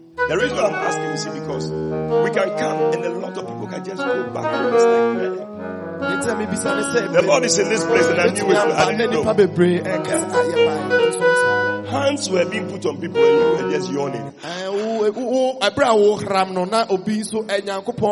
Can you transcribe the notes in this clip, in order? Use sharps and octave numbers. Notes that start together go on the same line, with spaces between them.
D#2 B4
G#3 B4
F#4
D#3 G#4
F#4
D#3 G#4
G#3
D#3
D#2
D#2
D#3
G#3 A#3
G#3
D#3
F#3 A#3
F#3
F#3
A#2
F#3
F#3
C#4
A#2 B3
A#2
D#4
A#2 C#4
B3
F#3 A#3
A#2
F#3
G#3
F#2
E3
F#2 C#4
F#2
F#2
E3 C#4
E3
E3
E3
F#2
E3
A#3
G#2 B3
F#3
D#3
G#3
D#3 A#3
G#2 A#3
D#3 B3
G#2
G#2
D#3
F#3 D#4
G#2 E4
G#2 B4
G#2 A#4
F#3 F#4
B4
F#3 A#4
F#3 B4
G#2
G#2
G#2
G#2
F#3
G#2
G#2
F#3
F#3 A#4
E2
F#3
F#3
C#3